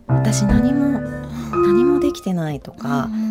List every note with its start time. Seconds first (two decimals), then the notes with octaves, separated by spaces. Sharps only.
0.09 C2 D5
0.49 D2 A2 B3
1.53 F4 D#6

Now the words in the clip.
私何も何もできてないとか、うん